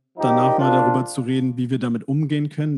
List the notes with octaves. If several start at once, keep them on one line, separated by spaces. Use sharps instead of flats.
A#1 A#2 F3 D#4 G4
D4 F4